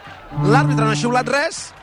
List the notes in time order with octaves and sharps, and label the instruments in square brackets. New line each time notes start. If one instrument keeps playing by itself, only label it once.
[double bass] D3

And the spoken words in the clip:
l'àrbitre no ha xiulat res,